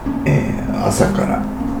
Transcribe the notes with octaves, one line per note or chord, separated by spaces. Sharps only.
A#1 A#3 C#4
A#2 C#4
G#3 C4
A#1
G#3 C4
A#1
G#3
A#2 G3 A#3
A#1
G#3 C4
A#1
A#3 C#4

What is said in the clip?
えー、朝から